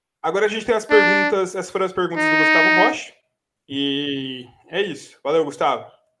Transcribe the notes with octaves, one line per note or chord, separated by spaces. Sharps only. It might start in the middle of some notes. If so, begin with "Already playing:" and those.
D4
D#4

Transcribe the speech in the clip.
Agora a gente tem as perguntas, essas foram as perguntas do Gustavo Rocha. E é isso. Valeu, Gustavo.